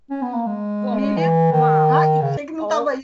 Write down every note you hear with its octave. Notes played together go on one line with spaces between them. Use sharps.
C#4
B3
A#3
G#3
E3
D#3
C#3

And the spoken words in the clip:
Bom, Lília? Ma... Ah, sei que não estava aí.